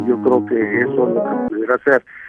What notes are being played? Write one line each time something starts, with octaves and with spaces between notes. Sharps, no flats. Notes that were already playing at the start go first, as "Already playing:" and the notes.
Already playing: G#2
G#2
B2
C#3
D#3
F#3
G#3
C#4
B3